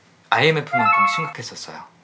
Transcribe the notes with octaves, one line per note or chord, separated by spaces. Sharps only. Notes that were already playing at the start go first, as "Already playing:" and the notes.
F5
A5
E6
C#6